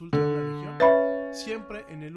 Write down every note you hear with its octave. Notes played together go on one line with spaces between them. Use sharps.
D3
C#4 B4 E5 B5 A6